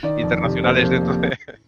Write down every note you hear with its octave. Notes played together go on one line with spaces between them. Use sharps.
D#3 D5
F2
C3
A#3 C5
F2
A#3